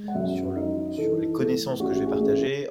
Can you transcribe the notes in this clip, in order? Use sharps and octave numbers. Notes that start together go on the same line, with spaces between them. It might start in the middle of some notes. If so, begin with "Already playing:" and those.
Already playing: G#3
F#5
F#2 E5
D#4
E3 A4
A3
A1 F#4
G#4
A1